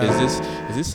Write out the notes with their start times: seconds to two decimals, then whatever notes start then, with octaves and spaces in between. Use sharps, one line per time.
0.07 E2 D#3 F#3 A3 C4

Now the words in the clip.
want is this is this